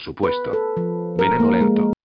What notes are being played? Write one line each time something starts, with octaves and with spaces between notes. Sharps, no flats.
B4
A4
F3
A#4
A#3
G#3